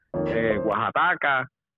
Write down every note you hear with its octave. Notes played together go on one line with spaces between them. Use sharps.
F2 D#3 A#3 C#5
C5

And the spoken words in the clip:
eh, Oaxaca,